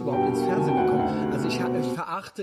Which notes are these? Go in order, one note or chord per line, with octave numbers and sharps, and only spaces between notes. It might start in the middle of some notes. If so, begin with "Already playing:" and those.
Already playing: B2
G2 G4 G5
A#3
A5
D#3 G#5
G5
D2 F#4 F#5
D2
C3
B2
C4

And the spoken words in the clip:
überhaupt ins Fernsehen gekommen? Also ich ich verachte